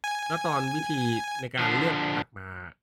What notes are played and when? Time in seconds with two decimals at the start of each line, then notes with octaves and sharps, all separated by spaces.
0.04 G#5
1.59 D3 F3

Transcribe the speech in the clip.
แล้วตอนวิธีในการเลือกผักมา